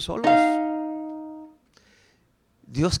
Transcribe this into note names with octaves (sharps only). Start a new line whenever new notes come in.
D#4 F5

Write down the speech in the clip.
solos. Dios